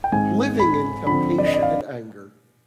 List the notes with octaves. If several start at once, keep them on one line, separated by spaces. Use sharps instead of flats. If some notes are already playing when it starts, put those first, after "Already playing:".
G5
G#2 D#3 G#3 C4 G#5
B5
D3 F3 C4 B5
D5
D#5
D5
F5